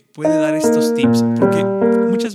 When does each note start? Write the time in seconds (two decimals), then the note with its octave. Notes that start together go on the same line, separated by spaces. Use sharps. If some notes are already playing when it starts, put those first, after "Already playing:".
0.25 D#4
0.64 A#3
1.03 A#2
1.42 G3
1.81 A#3